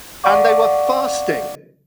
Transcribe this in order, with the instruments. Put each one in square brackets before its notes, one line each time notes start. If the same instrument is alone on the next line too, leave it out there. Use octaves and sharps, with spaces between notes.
[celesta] D5 F5 F#5 C#6 D6